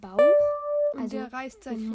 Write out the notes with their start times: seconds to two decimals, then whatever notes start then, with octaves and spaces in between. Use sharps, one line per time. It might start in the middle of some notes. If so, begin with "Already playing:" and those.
0.19 D5